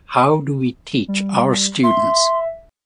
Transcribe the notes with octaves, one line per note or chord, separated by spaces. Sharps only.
G3
E5 C6